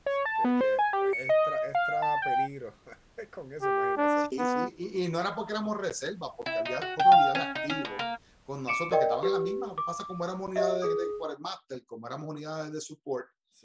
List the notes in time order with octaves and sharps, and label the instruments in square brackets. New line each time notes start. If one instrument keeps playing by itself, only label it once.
[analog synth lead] C#5
A5
B3
C5
G#5
G4
C#7
D#5
F5
A5
G5
[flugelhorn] G4
D4
B3
[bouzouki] E4
D#4
F#4
G5
F5
C#4
D#4
C#4
B2
A#3
[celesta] D6 C#7 D7 E7
A#4 D5 D#5 G5
G4 B4
D6
G4 D#5 E5
G#4 D#6